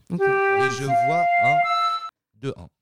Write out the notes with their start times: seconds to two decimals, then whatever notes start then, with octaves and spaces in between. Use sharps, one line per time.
0.18 G4
0.88 F5
1.64 E6